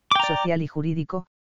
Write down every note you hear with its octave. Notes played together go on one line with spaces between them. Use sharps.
D5 G5 A#5 D6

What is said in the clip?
social y jurídico,